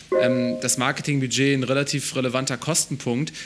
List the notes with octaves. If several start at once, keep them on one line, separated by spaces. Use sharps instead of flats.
F#4 C5 D#5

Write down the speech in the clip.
ähm, das Marketingbudget ein relativ relevanter Kostenpunkt.